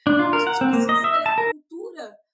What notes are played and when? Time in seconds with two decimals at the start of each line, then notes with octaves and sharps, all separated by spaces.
0.07 D4
0.19 F4
0.33 A#4
0.47 F#5
0.61 C4
0.73 A#3
0.89 D#5
1.04 E5
1.26 A5
1.38 A#4